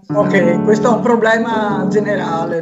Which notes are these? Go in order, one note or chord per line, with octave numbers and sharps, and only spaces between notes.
D3
F#3
G#3
A3
B3
G#3
A3
D3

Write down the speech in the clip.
ok, questo è un problema generale,